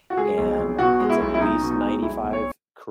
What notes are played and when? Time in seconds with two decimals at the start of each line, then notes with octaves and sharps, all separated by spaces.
0.10 F#4
0.17 G#3 G#4
0.38 B1
0.58 B1
0.78 B2 F#4
1.00 G#3
1.10 E4
1.20 B1
1.34 E4
1.40 B1 D#4
1.61 B2
1.71 D#4
1.81 G#3
2.02 B1 E4
2.23 B1
2.33 C#5